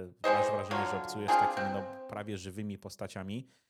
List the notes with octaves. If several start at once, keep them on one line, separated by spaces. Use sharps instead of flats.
G3 G#3 C5 D#5
D3 F#3 F4 C#5
C4 D4 F4 G#4
C4